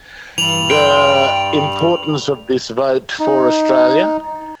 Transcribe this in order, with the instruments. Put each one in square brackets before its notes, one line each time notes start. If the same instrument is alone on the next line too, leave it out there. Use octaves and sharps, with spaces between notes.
[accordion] G2 G3 [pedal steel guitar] E3 [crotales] F7 F#7
[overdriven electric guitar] G5 [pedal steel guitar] C6
[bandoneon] D#4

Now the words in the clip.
the importance of this vote for Australia.